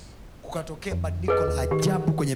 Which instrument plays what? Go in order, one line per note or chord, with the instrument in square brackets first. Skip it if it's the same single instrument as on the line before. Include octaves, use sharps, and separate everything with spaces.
[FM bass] F2
[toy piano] G#4 B4 D#5
[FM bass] D#2
[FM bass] D#3 [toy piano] G4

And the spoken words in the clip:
Kukatokea badiliko la ajabu kwenye